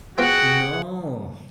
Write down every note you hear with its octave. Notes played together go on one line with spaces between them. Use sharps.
F3 B3 F4 F#4 G#4 F#5 G5